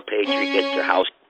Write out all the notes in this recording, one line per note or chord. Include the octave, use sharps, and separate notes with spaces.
C#4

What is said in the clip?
patriot gets their house